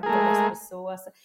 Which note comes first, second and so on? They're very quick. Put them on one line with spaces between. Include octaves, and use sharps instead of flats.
G#4 A#4 A3 G#3